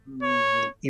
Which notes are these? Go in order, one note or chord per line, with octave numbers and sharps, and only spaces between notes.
C#5